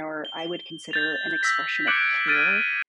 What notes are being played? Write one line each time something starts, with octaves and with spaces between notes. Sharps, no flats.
G7
G6 A6 F7
E6 A#6 B6
D6 F#6 G#6 C#7 D7 F#7
F6 G#6 A6 D7 D#7